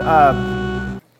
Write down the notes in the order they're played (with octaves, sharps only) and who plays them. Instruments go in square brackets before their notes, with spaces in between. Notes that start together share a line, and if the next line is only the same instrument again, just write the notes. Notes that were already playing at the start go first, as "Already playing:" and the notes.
Already playing: [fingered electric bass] C2 B2 G3 [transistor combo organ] F#4
[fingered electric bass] C2 B2 G3